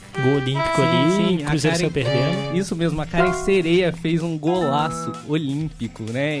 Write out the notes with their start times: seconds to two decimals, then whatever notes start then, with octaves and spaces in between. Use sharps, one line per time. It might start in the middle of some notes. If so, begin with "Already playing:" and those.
0.14 G4
0.56 E4
2.04 C#3 C#4 D5
3.18 F#4 E5 F5 C6
4.47 E4 F5 F#5
4.61 E3 A#3 E6